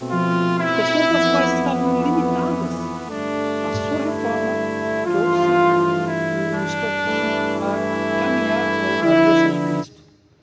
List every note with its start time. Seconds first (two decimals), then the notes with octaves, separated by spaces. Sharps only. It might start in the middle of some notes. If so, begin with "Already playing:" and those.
Already playing: B2 A3 C4
0.10 F3 F4
0.60 E4
1.09 F2 E3 B3
3.07 G2 D3 A3 D4
4.07 E4
5.06 G2 E3 F3 A3 F4
6.05 E4
6.55 D4
7.04 G2 E3 A3
7.54 E4
9.03 D3 F3 B3 D4 E4
9.52 E4